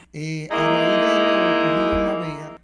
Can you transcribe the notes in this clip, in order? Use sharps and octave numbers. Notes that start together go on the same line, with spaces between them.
G#3 A#3 D#4 E4